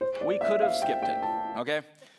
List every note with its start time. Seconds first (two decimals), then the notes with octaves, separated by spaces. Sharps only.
0.01 C5
0.21 D5
0.41 E5
0.62 F5
0.82 G5
1.02 G5
1.22 A5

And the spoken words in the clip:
we could have skipped it, okay?